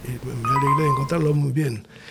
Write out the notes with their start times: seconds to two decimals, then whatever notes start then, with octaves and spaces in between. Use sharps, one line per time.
0.45 D#6
0.56 B5
0.67 C6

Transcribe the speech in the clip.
me alegré de encontrarlo muy bien.